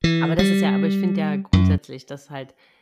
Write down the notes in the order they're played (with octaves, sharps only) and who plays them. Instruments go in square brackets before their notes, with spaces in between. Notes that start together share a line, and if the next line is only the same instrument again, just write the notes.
[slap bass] E3
G3
F#2